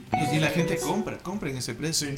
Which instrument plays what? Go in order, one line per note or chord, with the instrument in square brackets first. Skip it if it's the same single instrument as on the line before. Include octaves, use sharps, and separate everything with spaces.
[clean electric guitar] A2 E3 F#5
B4
C#5
B4
F#4